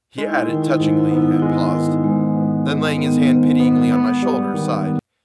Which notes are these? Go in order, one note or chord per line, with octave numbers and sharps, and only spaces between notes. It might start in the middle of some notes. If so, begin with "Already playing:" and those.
G#3 D#4
E4
D#4
E4
D#3 D#4
E4
D#4
G#2 E4
D#4
E4
D#4
B3 E4
D#4
E4
G#3 D#4
E4
D#4
E4
D#3 D#4
G#2 G#3
B3
G#3
D#3 B3
G#2
B3
B3
G3
D#3